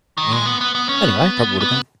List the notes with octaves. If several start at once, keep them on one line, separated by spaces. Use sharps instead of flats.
D#3
G#3
B3
B3
B3
C#4
B3
B3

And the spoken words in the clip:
yeah, Anyway, probably would have been.